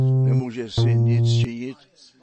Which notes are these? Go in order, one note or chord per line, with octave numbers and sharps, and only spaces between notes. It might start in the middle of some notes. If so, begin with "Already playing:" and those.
Already playing: C3
A#2